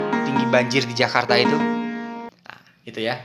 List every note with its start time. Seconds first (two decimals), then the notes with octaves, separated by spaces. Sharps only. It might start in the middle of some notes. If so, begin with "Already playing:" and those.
Already playing: D#3 F3 G#3
0.12 A#3
0.36 A#3
1.29 G#3
1.45 A#3
1.60 A#3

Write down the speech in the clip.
tinggi banjir di Jakarta itu? Nah, itu ya.